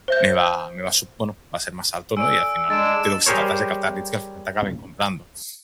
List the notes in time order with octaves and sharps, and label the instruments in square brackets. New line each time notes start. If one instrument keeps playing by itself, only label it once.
[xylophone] C5 E5 G6
[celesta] A4 D5 G#5 [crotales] E6 D7
[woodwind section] G#3 [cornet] D4 [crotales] A6 D7 E7
[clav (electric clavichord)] G3 G4 G#4 A#4 C5 C#5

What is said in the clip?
me va, me va, bueno, va a ser más alto, ¿no? Y al final de lo que se trata es de captar leads que al final te acaben comprando.